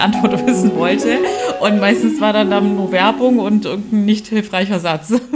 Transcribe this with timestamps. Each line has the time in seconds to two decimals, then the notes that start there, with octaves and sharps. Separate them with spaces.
0.02 B3 G#5
0.14 F#5
0.26 B4
0.39 G#4
0.51 F#3 F#4
0.63 G#3
0.76 B3 G#4
0.89 C#4
1.01 D#4 C#5
1.13 F#4
1.26 G#4 F#5
1.38 B4
1.50 C#5
1.63 D#5
1.75 B4
1.87 F#4
1.99 D#4
2.16 C#4
2.33 C#4
2.43 F#4
2.49 B3 G#4
2.61 G#3
2.74 G#3
2.86 B3
2.98 C#4
3.23 C#4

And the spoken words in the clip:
Antwort wissen wollte. Und meistens war dann, dann nur Werbung und irgendein nicht hilfreicher Satz.